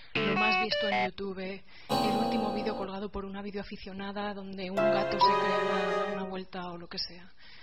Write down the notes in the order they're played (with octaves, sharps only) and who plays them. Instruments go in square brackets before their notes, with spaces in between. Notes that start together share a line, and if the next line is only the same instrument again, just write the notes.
[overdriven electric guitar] D3 A3
F#4
D5
D#5 F#5
[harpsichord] E2 C#3 A#3 C4
[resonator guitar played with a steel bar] C#3 E5 [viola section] F4 C5
[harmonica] F#3 G#4 D5 [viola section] G4 D#5 [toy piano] B5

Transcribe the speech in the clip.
lo más visto en YouTube, el último vídeo colgado por una videoaficionada donde un gato se cae una, da una vuelta o lo que sea.